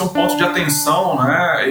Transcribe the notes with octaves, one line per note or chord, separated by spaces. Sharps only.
D4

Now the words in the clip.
é um ponto de atenção, né,